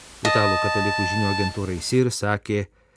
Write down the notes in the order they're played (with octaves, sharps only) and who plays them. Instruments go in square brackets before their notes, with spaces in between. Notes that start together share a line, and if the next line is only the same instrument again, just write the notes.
[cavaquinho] D#5 [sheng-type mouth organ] A5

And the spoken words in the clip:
Italų katalikų žinių agentūrai SIR sakė